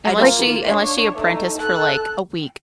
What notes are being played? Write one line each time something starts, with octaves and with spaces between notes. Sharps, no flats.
A#3 F4
D4 C#5
A3 D#4
A4 F#6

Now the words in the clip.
Unless she it. unless she apprenticed for like a week.